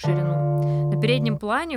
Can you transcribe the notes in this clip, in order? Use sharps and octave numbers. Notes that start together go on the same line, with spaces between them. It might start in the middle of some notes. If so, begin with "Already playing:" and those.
D3 F4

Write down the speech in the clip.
ширину. На переднем плане